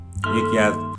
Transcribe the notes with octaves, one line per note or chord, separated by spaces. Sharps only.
D#2 A4 E5 C6 F6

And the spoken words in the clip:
یکی از